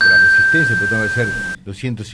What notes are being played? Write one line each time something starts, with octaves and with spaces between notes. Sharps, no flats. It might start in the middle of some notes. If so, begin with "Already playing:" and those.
G6